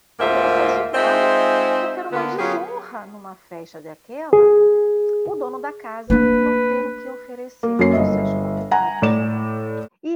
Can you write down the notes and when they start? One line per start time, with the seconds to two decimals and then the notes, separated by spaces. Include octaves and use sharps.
0.20 D2 G#2 A#3 F4 C5 E5
0.95 G#3 C4 D#4 F4 C5 E5
2.12 D3 A#3 B3
2.38 F#3 B3 C#4 F4 G4 G#4
4.33 G#4
6.10 A#3 D4 B4
7.63 A#3
7.79 F#2 A#3 C#5 C7
7.93 G1 D#5 E5
8.71 F#5 G#5 A#5
9.02 A2 D5 E7